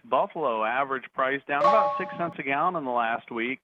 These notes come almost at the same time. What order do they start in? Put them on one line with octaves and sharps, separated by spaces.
D5 C#6 G#5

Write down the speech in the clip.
Buffalo average price down about 6 cents a gallon in the last week.